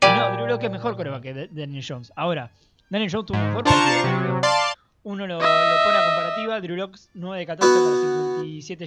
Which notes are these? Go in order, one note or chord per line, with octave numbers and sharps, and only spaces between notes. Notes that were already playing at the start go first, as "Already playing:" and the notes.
A#2 G3 G4 D5 G#5
G#2
D4 F4 C5 A5 A#5 C#6
C3 F#3
D5 F5 A5 C6
D#5 E5
B3 E4 F#4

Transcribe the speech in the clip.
y no, Drew Lock es mejor coreback que Da- Daniel Jones. Ahora, Daniel Jones tuvo un mejor partido que Drew Lock. Uno lo, lo pone a comparativa, Drew Lock 9 de 14 para 57